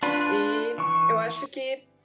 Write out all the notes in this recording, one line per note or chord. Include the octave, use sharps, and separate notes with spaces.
D4 F4 B4
E3 C#6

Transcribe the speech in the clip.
E eu acho que